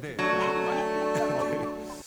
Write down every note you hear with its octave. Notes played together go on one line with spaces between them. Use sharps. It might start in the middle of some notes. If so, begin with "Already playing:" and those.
F#3 A3 D4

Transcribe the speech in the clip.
네. 아, 저도 많이 웃고. 아, 너무